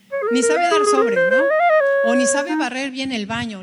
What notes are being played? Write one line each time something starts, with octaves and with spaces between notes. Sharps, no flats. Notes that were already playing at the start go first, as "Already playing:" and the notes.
C#5
G#4
A#4
A#4
F5
G#4
G#4
G#4
A#4
C5
C5
C#5
D#5
F5
D#5
C#5
D#4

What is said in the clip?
Ni sabe dar sobres, ¿no? O ni sabe barrer bien el baño.